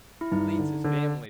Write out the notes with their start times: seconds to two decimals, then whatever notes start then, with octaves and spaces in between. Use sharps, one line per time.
0.21 E4
0.32 G2 D#4
0.59 D3
0.84 D3